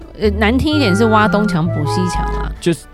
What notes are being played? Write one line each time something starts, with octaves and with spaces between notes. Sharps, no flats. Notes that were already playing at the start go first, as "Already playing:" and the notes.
D#2
G#2 G4 F6
F3
A2 E5
G#4 B5
G#1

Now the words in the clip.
呃，难听一点是挖东墙补西墙啦，就是。